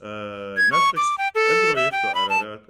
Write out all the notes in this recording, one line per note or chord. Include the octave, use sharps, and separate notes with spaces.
G#6
C#6
D6
G5
A4
E5
G5
B5
A5